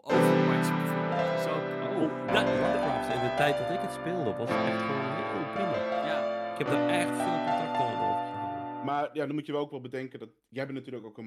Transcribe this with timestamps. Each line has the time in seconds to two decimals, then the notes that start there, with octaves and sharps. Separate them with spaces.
0.10 C3 E3 G3 B3 D4 A4 C5
1.12 F5
1.19 C5 E5
2.28 C2 C3 F3 B3 D4 D5 F5
2.47 C5 E5
2.65 D5 F5
2.83 E5 G5
3.10 E5 G5
3.37 D5 F5
4.47 A2 F3 C4
5.56 D5 F5
5.74 C5 E5
5.92 D5 F5
6.03 E5
6.10 D5 F5
6.66 B2 B3 D4
7.20 E5 G5
7.47 F5 A5
7.75 F5 A5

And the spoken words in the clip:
Overwatch bijvoorbeeld is ook, Oh, da- Warcraft in de tijd dat ik het speelde was echt gewoon heel prima. ja, Ik heb daar echt veel contacten aan overgehouden. Maar ja, dan moet je wel ook wel bedenken dat jij bent natuurlijk ook een